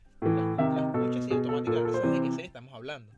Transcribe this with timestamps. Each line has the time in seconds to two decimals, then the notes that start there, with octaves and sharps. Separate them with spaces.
0.22 A2 E3
0.58 C3 D#3 E5
0.76 D#5
0.94 B2 A4
1.31 B2 G#4
1.49 A4
1.67 A#2 A4
1.76 A#4
1.85 A4
1.94 C5
2.03 C3 E3